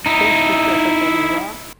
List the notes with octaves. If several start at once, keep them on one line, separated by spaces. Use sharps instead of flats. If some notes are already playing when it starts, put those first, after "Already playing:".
D#4 E4